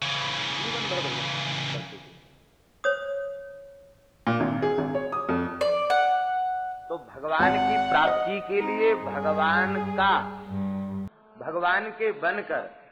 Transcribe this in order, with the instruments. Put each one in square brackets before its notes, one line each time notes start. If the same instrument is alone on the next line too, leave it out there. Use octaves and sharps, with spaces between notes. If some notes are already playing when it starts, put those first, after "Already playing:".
[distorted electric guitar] C#3 E3
[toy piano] C5 C#5 D#6
[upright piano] A#2
G#1
G#4
G#1
C#5
D#6
F2
[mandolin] D5
F#5
[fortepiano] G#1 A5 [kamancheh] F#5
[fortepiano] D#5
[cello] C4 D#4
G2 G#4
G2